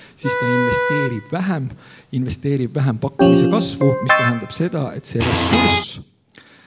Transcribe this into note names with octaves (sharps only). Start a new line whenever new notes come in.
B4
F3 C#4 G4
C5
D#5 G5 C6 C#6 E6 A6
F2 E3
G#4